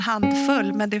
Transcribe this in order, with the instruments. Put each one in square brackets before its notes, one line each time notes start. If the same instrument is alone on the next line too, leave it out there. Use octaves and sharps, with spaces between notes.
[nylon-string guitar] C#4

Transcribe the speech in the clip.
handfull, men det